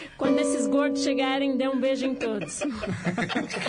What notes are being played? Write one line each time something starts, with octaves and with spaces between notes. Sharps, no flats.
C#4 B4 D5